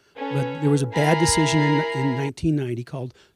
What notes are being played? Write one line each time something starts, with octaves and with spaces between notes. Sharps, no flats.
C#4 A4 B4
E4 A#4 G#5 A#5 B5 C7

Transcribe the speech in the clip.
but there was a bad decision in, in 1990 called